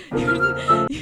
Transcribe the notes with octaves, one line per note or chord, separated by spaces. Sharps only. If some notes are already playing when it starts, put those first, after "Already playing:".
E2 C#3 F3 A#3
F6
F6
C#3 F3 A3 E6